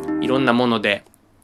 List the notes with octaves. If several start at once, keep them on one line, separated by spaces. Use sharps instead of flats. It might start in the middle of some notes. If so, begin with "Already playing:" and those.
Already playing: D#2 D#3 G3 C4 F4
D#4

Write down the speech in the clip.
いろんなもので、